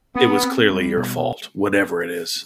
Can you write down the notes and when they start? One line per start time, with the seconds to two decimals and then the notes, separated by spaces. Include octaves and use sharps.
0.15 B3 C4
0.43 C4
0.70 G3
0.97 B2